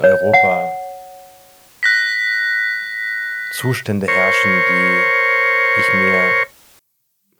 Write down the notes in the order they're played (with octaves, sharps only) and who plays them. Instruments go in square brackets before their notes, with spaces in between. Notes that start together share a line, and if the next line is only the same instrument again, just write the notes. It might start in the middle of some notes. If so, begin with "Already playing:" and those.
[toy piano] C#5
F#5
[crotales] F#6 A#6 B6
[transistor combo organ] A#4 C5 C#5 C#6